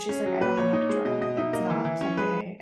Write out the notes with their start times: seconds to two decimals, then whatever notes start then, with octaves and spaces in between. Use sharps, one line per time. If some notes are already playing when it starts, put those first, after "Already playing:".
Already playing: G#4
0.09 C#4
0.26 F#3
0.41 A#2 B4
0.57 A#2 C#5
0.73 D#4 C#5
0.89 G#3
1.05 B2 D#5
1.21 B2 D#5
1.37 D#4 E5
1.53 A#3 D#5
1.70 E3
1.85 E3
2.01 C#4 C#5
2.17 G#3 B4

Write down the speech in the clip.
she's like, I don't know how to draw. That's not something I,